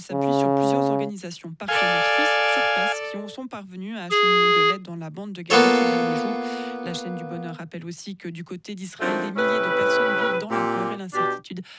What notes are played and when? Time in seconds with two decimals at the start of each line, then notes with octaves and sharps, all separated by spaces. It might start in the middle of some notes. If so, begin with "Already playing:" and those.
0.12 C#3
1.68 A4 D5 F5 G#5
4.11 G#4
5.50 A#3 B3 F4 A4 C#5
8.99 D#3 F3 F#3 A3 C4 D4
9.36 A2 C3 C#4 E4 B4
10.50 A#2 C4 G4
11.13 B2 D4 G4